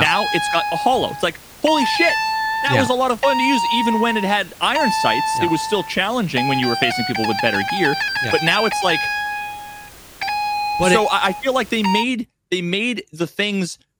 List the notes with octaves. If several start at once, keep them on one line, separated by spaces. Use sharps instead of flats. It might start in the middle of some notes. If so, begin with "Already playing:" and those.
A5
G#5
A#5
A5
G#5
A5
A#5
A#5
A5
G#5
G5
F5
F#5
G5
G#5
G5
G#5
G5
G#5
G5
G#5
G5
G#5
G5
G#5
G5
G#5
G5
G#5
G5
G#5
G5
G#5
G5
G#5
G5
G#5
A#5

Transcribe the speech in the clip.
Now it's got a holo. It's like, holy shit. That Yeah. was a lot of fun to use, even when it had iron sights. Yeah. It was still challenging when you were facing people with better gear. Yeah. But now it's like, but so it, I I feel like they made they made the things